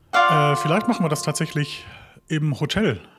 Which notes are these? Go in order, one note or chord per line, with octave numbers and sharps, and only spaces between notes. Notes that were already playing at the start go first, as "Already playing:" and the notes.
F4 D5 F5 F#5